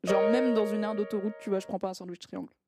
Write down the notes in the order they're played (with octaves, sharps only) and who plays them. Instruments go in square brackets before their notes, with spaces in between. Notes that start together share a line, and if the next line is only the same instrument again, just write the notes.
[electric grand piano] A#4 C#5 D#5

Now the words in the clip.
Genre, même dans une aire d'autoroute, tu vois, je prends pas un sandwich triangle.